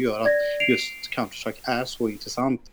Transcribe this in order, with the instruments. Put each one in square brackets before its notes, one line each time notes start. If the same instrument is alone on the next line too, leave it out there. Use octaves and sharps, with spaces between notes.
[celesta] D5 G#6 A#6
C7 D7 F7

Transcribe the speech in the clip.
gör att just Counter-Strike är så intressant.